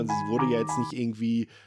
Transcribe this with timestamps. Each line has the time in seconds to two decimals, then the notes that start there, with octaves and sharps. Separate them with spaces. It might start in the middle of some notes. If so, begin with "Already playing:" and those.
Already playing: D#2 D#3
0.09 G#5 B5
0.38 D#2 A#5 D6
0.69 G#5 B5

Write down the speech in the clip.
Also sie wurde ja jetzt nicht irgendwie,